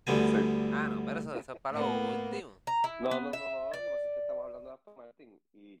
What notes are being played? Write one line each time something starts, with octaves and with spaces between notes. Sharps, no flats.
D2 D3 G3 B3 G#5
A2 A#3 B3
A#5
E4
B3
E5
D5